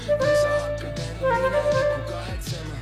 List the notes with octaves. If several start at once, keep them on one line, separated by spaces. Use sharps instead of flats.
D5
C5
D5
C5
A#4
C5
D5
D5
C5
D5